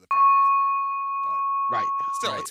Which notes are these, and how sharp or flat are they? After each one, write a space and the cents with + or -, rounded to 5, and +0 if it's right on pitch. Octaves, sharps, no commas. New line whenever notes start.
C#6 -10